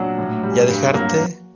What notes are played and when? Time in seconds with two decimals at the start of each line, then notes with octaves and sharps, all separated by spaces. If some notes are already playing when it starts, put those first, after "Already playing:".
Already playing: A#2 F#3 D4 F#4
0.18 A2
0.43 G3
0.68 G2
0.94 F#3 A#3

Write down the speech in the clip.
y a dejarte